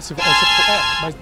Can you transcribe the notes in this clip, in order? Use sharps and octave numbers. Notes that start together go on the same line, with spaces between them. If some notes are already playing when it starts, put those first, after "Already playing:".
G#5 A5 C6 E6 F6 G#6